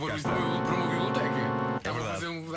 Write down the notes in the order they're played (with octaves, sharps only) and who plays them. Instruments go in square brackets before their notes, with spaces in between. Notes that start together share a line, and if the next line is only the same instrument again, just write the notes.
[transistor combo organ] A#2 C#3 A3 C4 F#4